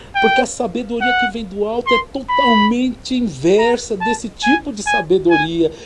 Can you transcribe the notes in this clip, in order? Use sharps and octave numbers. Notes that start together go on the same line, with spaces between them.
G5
F#5
C6
B5
A#5
A5
G#5
G#5
G#5